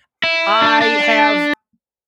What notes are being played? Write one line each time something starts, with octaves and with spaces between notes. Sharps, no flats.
E4
D4
D4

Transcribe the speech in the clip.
I have